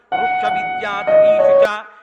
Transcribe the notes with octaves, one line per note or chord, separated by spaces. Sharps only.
F#5
F#5
D#5
C#5